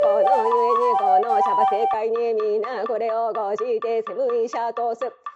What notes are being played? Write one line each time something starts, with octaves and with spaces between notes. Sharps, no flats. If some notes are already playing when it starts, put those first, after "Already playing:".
Already playing: D5
G5
A5
B5
B5
C#6
B5
G5
F#5
G5
B5
G5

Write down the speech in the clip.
このゆえにこのシャバ世界に皆これをごしてセムイシャトス。